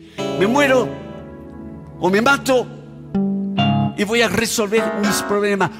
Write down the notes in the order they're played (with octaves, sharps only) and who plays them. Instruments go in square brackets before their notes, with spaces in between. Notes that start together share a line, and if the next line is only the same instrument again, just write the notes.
[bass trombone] C#3 [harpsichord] G3 E4
[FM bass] G3
[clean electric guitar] G#2 C#3 F5
[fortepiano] G#3 A#4 D#6 [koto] A3
[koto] G#3 A#3 C4 [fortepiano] C#4 F#4